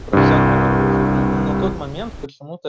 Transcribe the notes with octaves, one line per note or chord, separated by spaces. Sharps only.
C2 G2